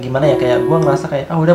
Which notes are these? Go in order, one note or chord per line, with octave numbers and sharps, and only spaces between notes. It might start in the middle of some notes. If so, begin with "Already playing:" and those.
E4 F#4